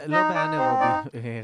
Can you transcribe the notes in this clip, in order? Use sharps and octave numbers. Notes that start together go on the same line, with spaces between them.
D#4 D#5
D#4 D5
C4 C5
D#4 D5